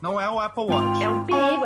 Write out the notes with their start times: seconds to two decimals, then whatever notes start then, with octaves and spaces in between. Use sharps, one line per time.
0.68 G#1 F4 G5 F7
1.31 C#4 G#5 C#6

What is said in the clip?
Não é o Apple Watch. É um perigo